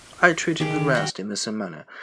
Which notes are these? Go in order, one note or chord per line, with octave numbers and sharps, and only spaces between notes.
D#3 G4 G#4
F#4 G5